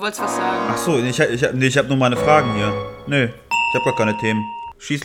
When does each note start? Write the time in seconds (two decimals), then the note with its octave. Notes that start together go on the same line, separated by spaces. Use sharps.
0.18 A#2 B3 C#4 D#4 F4
2.16 A1 G#2 B4 C#5 C#6
3.51 A#5 E7 F7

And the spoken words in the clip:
wolltest was sagen? ach so, ich, ich, nee, ich habe nur meine Fragen hier. Nö, ich habe gar keine Themen. Schieß